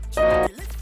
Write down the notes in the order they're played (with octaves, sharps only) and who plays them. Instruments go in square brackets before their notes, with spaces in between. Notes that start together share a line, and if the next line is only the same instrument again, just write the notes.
[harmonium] A#2 F3 A#3 D#4 F#4 [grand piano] D#5